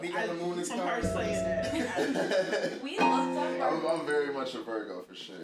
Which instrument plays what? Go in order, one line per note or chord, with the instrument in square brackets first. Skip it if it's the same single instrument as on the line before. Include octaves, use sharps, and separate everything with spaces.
[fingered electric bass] A1 F#2 [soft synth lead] E5
[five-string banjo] F3 C4 F#4 G#5 A#5